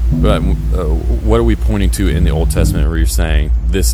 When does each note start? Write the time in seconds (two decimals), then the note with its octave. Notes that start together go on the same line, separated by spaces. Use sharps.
0.11 C#2 D#3 B3
2.11 D#2
2.57 F1 G2 D#3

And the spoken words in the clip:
uh, uh what are we pointing to in the Old Testament where you're saying this